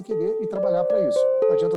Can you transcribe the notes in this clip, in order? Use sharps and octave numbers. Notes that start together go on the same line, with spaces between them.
A4
D5
C5
D5
C5
A4